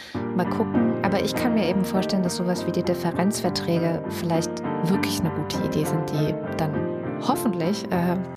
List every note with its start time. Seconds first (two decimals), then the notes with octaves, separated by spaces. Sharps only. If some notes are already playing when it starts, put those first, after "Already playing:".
0.14 A#2 G3 A#3 D4
0.45 G2 D3 G3 D4
0.74 A#2 F3 C4 D#4 G4
1.04 F2 D#3 G3 C4
1.34 F2 D#3 A#3 D#4
1.64 F2 D#3 A#3
1.94 D#3 A3 D#4 G4
2.24 D#3 A#3 D#4
2.54 G2 F3 C4 D#4
2.84 F2 C3 F3 C4
3.14 A#2 A3 D#4 G4
3.44 G2 D3 G3
3.74 D#3 G3 C4 D#4
4.04 G2 F3 A3
4.33 F3 A#3 D#4
4.63 D3 G3 A#3 D#4 A4
4.94 G2 D3 A3 D4 G4
5.24 G2 D3 G3 D4
5.53 F2 D#3 G3 C4
5.83 D3 G3 C4 F4 A4
6.14 D#3 A3 D#4 A4
6.44 G2 D#3 A3 C4 G4
6.73 A#2 F3 C4 D#4 G4
7.03 C3 D#3 A3 D4 F4
7.33 F3 C4 F4 A4
7.63 A2 G3 C4
7.94 F2 C3 F3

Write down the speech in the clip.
Mal gucken. Aber ich kann mir eben vorstellen, dass sowas wie die Differenzverträge vielleicht wirklich eine gute Idee sind, die dann hoffentlich äh,